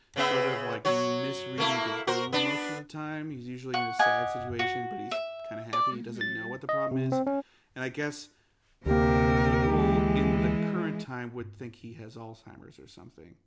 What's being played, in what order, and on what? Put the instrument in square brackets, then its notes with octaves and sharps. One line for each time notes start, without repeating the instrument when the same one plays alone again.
[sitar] C#3 B3 E5
F#3 F#4 C#5
A3 A#3 E4
F#4 A#4 C5
B3 D4
[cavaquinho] F#5 C#6
G4 D#5 F#5 G#5
F#4
E5
D5
[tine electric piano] A6
D#5
C3
C4
C#4
[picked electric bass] D2 A#3 [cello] C3 A#4 [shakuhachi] G4
[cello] E3 G#3